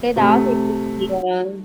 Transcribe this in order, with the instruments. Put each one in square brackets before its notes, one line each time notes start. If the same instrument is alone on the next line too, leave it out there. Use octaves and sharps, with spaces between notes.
[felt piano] C3 A3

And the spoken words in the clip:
cái đó thì, thì ờ,